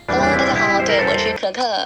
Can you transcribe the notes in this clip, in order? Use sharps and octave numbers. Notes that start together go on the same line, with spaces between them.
E2 E3 G3 A#3 D4
D4
C4 E4
E4 G4
C5
A#4
A4 C5